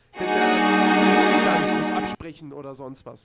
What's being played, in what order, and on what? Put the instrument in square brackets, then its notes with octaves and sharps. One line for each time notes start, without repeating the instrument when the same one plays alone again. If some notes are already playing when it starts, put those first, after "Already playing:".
[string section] G3 A#3 D4 D#4 F#4 G#4